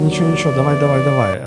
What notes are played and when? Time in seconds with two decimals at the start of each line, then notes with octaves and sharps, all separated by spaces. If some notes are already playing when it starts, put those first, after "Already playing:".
Already playing: D#2 D3 F#3
0.10 D5
0.43 E2 C#3 E3